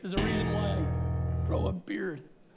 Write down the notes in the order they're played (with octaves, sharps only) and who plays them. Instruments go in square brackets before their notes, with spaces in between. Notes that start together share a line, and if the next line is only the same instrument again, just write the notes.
[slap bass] E1 G#2 D#3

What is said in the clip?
There's a reason why I grow a beard,